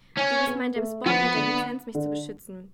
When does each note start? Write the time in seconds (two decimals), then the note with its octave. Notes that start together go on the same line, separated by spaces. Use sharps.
0.17 C#4
0.47 B3
0.76 A3
1.06 F3 B3
1.36 D3
1.95 D3